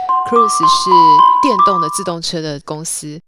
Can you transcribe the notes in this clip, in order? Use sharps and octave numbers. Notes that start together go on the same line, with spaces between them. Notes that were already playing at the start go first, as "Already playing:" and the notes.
Already playing: F#5
C6
D6
C6
B5
C6
D6